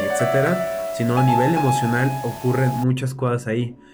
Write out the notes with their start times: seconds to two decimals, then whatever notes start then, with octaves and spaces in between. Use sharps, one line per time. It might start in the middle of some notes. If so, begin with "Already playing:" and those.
Already playing: C#5 D5
0.10 F#5
0.19 E5
0.46 E5
1.17 G#5
1.29 A5
1.57 G#5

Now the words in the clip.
etcétera, sino a nivel emocional ocurren muchas cosas ahí.